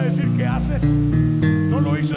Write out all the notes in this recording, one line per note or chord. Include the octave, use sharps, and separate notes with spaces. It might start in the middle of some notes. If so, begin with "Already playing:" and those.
Already playing: D3 F3
A#2
A#1
A#1 D3
A#2 D#3
G2 D#3
D3